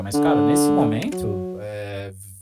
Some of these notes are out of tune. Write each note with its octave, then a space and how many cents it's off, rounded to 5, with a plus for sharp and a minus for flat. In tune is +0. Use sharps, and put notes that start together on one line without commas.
D3 -5
F#3 -15